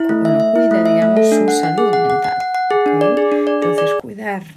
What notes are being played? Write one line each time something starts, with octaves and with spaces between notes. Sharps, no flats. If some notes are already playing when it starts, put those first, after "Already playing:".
Already playing: E4
A3
E5
E5
E4
A3
E5
A3
A4
D4
F#5
F#5
G#4
F#5
F#5
F#5
F#5
F#5
G#4
D4
D5
G#4
D4
D5
G#4
D5